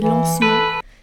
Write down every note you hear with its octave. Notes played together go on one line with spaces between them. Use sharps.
E3
A4 B4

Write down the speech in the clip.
lancements